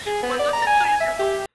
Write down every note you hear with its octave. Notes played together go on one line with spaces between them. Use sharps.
G#4
B3
D5
A#5
G#5
G#5
E5
G4